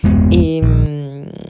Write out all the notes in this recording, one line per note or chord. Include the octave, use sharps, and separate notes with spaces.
G1 E2 G#3 B3
A#1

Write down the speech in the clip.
Et, hum,